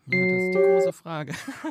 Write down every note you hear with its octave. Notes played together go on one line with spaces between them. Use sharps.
F#3 C7
G4 C#5